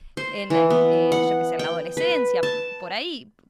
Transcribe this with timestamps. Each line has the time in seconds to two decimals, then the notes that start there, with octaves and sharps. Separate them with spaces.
0.17 C5
0.50 E3
0.70 B3
1.12 F#5
1.59 G5
1.97 B4
2.43 A5